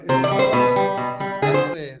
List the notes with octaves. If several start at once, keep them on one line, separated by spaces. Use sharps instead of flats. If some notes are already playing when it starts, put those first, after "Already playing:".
C3 C5
D5
G3
C5
B2 B4
G3
B2
G3
D3 G#4
C5